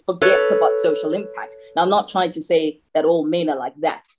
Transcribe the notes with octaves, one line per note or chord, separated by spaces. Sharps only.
A4 B4 C#5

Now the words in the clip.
Forget about social impact. Now, I'm not trying to say that all men are like that.